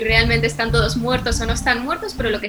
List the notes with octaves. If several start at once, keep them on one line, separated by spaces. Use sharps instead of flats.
D3
C3
D3
D3
D#3
F#3
D4
C4
A#3